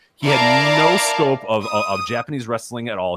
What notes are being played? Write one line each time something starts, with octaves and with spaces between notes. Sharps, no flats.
E4 A#4 D5 F5 A5 A#5
D#6